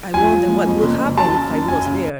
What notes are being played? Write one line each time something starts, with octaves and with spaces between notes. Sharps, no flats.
F3 G#5
F3
G#3
F2
F#1
F#1
F#3 A5
F#2
F#2
F#2 G#5
C#3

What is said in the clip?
I wonder what would happen if I was there